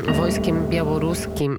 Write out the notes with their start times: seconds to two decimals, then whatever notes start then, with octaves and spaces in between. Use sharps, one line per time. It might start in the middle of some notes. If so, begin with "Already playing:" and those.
0.08 D#1 G#1 G2 A3 A#6 F7